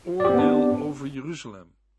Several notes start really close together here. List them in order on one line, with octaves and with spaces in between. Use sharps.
D5 G4 C4 B3 D4